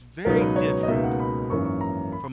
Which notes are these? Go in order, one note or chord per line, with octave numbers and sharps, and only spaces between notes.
C#2 B2 F#3 B3 D#4 A#4
A#4
B4
C#5
D#5
C#2 B2 A#3 D#4 E5
F#5
B5
G#1 F#2 E3 A#3 C#4 C#6
C#6
A#5
B5